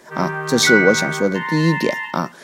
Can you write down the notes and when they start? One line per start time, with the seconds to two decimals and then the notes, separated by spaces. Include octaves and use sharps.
0.10 D#3 G4
0.63 F#6 B6 C#7
1.34 A5 A#5 C6